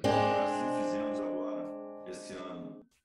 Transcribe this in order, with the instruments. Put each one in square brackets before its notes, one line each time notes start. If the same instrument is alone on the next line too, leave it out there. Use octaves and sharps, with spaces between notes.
[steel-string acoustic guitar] G#3 C4 D4